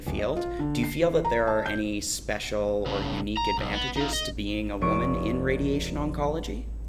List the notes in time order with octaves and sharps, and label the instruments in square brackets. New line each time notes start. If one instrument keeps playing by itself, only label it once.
[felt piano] D#1
D#5
F4
D3
C7
E3
A#5
A5
G6
[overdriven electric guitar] A2 C#3
A#5
B1
B3
D#4 F4
D#5
[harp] F1 C#6 D7